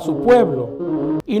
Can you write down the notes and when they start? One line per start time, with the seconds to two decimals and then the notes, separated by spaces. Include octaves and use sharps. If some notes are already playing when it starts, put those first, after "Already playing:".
0.05 D#3
0.12 C#3
0.79 F3
0.87 D#3
0.96 C#3
1.04 D#3